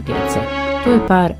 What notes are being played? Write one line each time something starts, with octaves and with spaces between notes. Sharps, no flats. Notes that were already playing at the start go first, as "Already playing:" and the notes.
A3 C4 C#4 D#4 F#4 A#4 C#5
C#4 C#5
A2 F#3 A3 D#4 F#4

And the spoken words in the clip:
djece. To je par